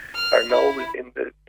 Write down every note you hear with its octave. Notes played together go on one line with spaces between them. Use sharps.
F6
E4